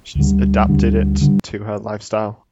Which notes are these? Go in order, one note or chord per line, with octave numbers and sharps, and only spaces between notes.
D2 D3 G3
D2 D3 G3
D3 G3